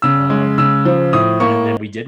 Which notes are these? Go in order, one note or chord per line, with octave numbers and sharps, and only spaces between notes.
C#3 E6
G#3
C#3 E6
F3
A2 D#6
A#3 C#6